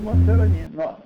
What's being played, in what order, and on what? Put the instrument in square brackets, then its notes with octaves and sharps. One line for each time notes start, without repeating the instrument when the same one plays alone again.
[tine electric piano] F2